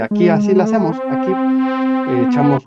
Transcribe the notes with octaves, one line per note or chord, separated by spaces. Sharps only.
G#3
A3
C4
B3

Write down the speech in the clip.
aquí así lo hacemos. Aquí eh, echamos